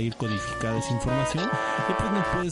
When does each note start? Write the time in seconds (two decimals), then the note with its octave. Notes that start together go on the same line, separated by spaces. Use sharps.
0.23 D5
0.71 C#4 A#5
1.07 D#4 B4
1.37 A2 A4 D5 G5
2.11 A2